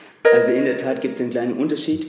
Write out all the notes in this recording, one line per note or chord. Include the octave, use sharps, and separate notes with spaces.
A#4 B4 C#5 D#5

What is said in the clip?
Also in der Tat gibt es einen kleinen Unterschied.